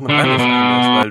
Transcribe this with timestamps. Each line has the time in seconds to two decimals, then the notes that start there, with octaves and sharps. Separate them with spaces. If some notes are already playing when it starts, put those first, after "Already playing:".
0.09 D3
0.24 C3
0.38 B2